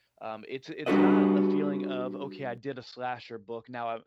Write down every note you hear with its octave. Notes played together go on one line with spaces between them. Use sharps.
G3 D4 F#4 A4 B4 D#5